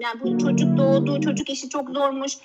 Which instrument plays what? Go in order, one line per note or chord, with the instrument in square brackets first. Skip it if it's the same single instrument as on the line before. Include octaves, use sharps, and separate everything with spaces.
[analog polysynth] D3 F#3 A#3 F#4
F4
E4
D3 G3 A#3
D#4